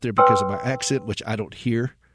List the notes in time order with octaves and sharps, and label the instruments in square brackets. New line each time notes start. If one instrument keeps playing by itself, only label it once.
[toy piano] B4 C#5 G5 C6 E6